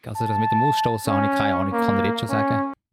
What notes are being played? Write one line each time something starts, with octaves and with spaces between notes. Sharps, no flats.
A5
C#4
A#3
C#4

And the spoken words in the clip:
Also das mit dem Ausstoßen habe ich keine Ahnung, kann ich jetzt schon sagen.